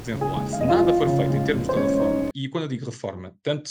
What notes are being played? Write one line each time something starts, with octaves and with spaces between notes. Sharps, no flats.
C#3
G#4 G#5
G#3
F5
F1 D#5
F4 F5
F2
C#3
G#3
F1
C5
G#3 C#4 C#5
D#4